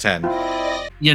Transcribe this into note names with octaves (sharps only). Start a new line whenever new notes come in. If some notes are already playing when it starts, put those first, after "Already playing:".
C4 E4 F4 D5 D#5 A#6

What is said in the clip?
ten. you